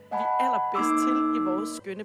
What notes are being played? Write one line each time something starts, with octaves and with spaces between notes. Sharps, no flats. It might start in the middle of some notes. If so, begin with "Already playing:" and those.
D#5 F#5 G#5 A5 B5
A#3 D#4 C6 D6 E6
A#3